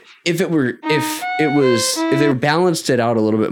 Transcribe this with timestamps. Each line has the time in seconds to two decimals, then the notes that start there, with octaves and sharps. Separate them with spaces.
0.83 D#4
1.20 F#5
1.62 C5
1.96 E4